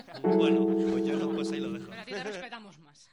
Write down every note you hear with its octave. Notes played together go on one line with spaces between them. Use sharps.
F#3 G3 E4 F#4 G#4 A4